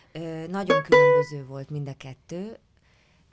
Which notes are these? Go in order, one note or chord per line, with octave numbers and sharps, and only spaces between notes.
C#5
B4